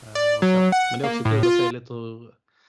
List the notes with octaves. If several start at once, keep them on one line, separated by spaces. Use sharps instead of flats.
D5
F#3
F#5
A#3
A2
F4